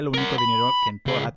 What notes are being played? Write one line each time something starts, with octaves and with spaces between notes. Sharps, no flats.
A#4 F#5
B5
C#2 G#4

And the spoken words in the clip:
el único dinero que en toda la